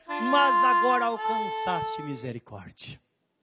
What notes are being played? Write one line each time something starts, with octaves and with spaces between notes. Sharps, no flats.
D4 F4
A4